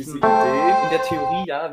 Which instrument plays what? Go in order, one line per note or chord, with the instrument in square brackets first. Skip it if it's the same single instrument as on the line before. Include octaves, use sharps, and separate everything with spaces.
[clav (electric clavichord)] A3 [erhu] C5 [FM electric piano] G5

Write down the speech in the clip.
Diese Idee. In der Theorie, ja.